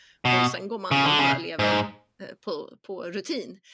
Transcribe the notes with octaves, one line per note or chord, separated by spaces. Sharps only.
B2
C#3
D3
C#3
G#2